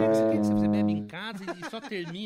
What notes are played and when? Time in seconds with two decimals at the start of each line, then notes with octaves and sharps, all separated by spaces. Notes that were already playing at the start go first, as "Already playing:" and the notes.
Already playing: A2
0.33 G#2